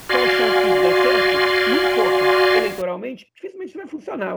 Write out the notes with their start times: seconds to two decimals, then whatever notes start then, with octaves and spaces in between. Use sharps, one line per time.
0.09 F#4 D5 F5 G#5 C6